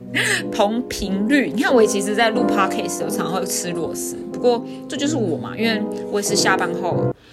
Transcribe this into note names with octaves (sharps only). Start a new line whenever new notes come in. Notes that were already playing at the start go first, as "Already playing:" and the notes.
Already playing: B2 G3 B3
G3 D4 F4 G#4 B4
G3 C4 D#4 G#4
G#3 C4 G4 B4
G3 D4 F4 B4
G#3 B3 D#4 G4
F3 C4 F4
D#3 G#3 C4 G4 B4
B2 B3 D4 G4 B4
G3 B3 D#4 G#4
D3 F3 B3 D#4 G4
C3 G3 D4 F4 B4